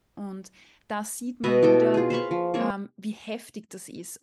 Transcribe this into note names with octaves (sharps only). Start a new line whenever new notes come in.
B2 D#5 E5 B5
E4 G4 A4 G5
F4 G#4
C5 F5 B5 C#6
F3
A#3 C4 F4 C#5